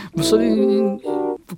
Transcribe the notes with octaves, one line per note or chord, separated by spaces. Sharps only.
B1 E4
C4 G4
D4 F#4 G4 A#4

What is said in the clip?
Mussolini'nin bu